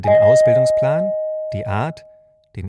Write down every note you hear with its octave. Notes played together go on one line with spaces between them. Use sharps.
D#5 G#5